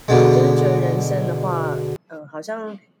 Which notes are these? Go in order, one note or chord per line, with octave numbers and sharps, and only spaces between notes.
B2 D3 G#3